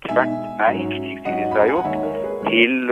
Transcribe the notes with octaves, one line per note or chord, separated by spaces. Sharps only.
B2 G#3 D#4 E5 G#5
G#2 F#3 C#4
G#2 F#3 C#4 D#5 F#5
B5
A#5
G#5
F#5
D#2 D#3 G#3 D#4 C#5 E5
A#4 C#5
G#4 B4
D#3 G#3 D#4 A#4 C#5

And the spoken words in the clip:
tvert nei, slik Syriza har gjort, til